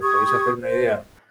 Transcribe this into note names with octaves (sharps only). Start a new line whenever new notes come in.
G4 C#6 D#6 G#6
C5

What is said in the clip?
os podéis hacer una idea